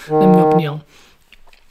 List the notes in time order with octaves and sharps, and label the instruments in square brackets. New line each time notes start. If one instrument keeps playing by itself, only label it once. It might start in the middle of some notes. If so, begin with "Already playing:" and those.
[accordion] D#3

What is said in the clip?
na minha opinião.